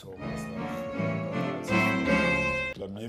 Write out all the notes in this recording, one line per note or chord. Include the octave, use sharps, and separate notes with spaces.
D2 C#3 E3 A3 D#5
F2 D3 F3 A#3 C#4 C#5
A2 E3 G3 A#3 C#4
C3 F3 A3 D4
A2 F#3 A3 C4 E4 C5
D2 C#3 F3 G#3 C#4 C5